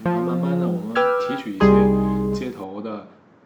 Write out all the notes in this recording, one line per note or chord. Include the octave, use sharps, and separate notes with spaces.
F3
B4 G5 D6 E6 F6 G#6
C2 G3 D#4 G#4 C6